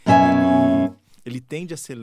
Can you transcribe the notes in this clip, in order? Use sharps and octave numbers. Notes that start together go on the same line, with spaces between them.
F#2 B2 C#4 E5 G#5